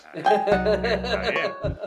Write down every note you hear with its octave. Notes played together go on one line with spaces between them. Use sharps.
G#4 G5 G#5
C2 F#3 D#4 F#5
C#5
G1 E2 C#3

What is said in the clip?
Está bien.